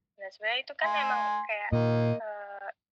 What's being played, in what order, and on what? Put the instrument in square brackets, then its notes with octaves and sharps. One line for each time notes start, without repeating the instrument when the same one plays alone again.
[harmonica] G#5 C6
[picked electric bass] A#2 [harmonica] A#3 D#5